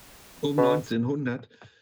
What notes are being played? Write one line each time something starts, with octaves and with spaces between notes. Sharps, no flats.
B2